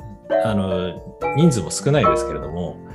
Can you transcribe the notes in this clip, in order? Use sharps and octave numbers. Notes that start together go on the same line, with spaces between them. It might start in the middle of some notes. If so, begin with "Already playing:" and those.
D#4 C#5 D5 E5 F#5
D5
B4 F5 G#5
B4
F4 A#4 D#5 G5 C#6 E6